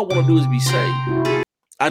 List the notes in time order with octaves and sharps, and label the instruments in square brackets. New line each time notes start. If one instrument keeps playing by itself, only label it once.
[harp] C3 [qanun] D6
[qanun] G5 A#5 C6
[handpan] E4 F#4
[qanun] G#4 A4 [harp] B6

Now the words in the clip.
want to do is be saved. I